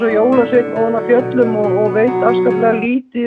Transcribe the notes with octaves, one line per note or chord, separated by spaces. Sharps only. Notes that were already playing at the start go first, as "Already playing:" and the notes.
Already playing: G3 B3 D5
A2
D3 E5
D3
D3
F#3
B2
B2
B2
B3
F#3
F#3
C#3